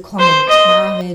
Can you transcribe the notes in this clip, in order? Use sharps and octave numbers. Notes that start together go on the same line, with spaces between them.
C5
D#5